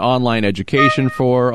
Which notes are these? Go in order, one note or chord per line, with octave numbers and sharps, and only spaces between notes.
D#5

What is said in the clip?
online education for